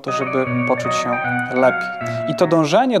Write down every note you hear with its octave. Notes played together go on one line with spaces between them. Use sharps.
F#3 D#5
C#5
D5
B2 C#5
D5
F#3 D#5
G5
B2 F#5
F#5
F#3 F5
A#2 E5
F#3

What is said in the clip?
to, żeby poczuć się lepiej. I to dążenie